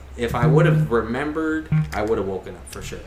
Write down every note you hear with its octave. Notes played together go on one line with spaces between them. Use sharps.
D#3
D#3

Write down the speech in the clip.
If I would have remembered, I would have woken up for sure.